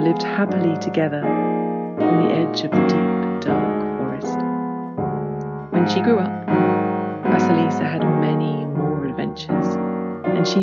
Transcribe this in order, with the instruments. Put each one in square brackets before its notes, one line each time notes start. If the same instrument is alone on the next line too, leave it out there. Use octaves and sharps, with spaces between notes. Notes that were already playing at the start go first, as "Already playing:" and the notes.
Already playing: [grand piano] F3 G#3 B3 F4 G#4
G#2 F#3 D4
F3 A#3 D#4 G#4 D5
A#2 G#3 D#4 F#4
F#2 D#3 A#3
D2 D3 G#3 D#4
F3 G#3 B3 F4
D2 D3 G#3
G#2 F3 G#3
G#2 D#3 F#3
G#2 F#3 B3
D#3 F#3 A#3 D#4 G#4
D#2 D#3 F#3
F#2 D#3 A#3 D4
D#3 F#3 D4 F4